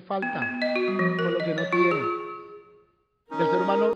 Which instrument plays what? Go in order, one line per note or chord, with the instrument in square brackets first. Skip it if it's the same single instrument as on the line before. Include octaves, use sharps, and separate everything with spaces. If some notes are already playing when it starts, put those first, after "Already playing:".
[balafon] B3
B3
D#5
F#4
G3
F3
A#4
D#5
C#5
F4
G#4
[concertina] C#4 D#4 [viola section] A#4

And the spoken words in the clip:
falta, con lo que no tiene. El ser humano